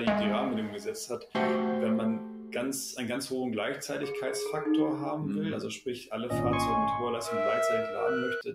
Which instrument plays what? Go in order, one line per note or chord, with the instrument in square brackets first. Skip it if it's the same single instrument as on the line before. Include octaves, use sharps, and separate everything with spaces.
[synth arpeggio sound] G#3
[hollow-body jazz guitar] A3 F#4 G4 C5 F#5 G5
[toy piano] G#4
G#4
A4
D#4
[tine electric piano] G#1 A#2 C#4 D#5
G#5 C6 C#6
[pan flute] A#4 [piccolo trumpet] E5
[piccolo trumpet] F#6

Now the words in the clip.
die, die Rahmenbedingungen gesetzt hat. Wenn man ganz, einen ganz hohen Gleichzeitigkeitsfaktor haben will, mhm. also sprich alle Fahrzeuge mit hoher Leistung gleichzeitig laden möchte,